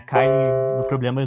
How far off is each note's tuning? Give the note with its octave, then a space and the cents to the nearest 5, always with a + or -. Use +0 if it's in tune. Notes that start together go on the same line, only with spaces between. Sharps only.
G4 +35 C5 +0 E5 +0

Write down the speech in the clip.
Cai no problema